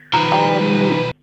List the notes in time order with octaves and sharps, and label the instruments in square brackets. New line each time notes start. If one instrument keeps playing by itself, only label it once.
[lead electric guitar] B1 B4 [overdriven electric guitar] D#3 F3 [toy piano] A#5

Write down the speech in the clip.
ehm um,